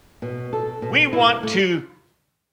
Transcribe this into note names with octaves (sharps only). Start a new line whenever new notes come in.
B2
A4
B2
E4
A3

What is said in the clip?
we want to